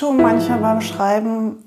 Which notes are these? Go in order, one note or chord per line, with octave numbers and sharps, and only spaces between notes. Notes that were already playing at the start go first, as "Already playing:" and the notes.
G#2 E3 E4
F3
G#2
F3